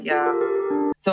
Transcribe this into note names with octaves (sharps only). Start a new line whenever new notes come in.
F4 A4
G4 A#4
G4 A#4
G4
D4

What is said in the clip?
uh, se